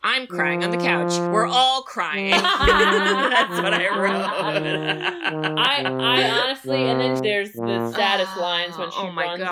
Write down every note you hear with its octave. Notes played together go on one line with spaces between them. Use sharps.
F3
G3
G3
F3
G3
D#3
D#3
C3
C3
A#2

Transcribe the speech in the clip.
I'm crying on the couch. We're all crying. That's what I wrote. I I honestly, and then there's the saddest lines when she oh my runs up.